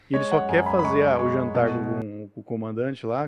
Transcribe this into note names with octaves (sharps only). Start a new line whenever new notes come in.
G#3 C#5
F#5
F#2 G#5
B5
B5
G#3 C#6
G#3 C#6
B2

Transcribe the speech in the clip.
e ele só quer fazer a- o jantar com, com o comandante lá.